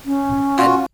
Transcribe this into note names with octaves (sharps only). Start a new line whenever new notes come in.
C#4
F4 F#4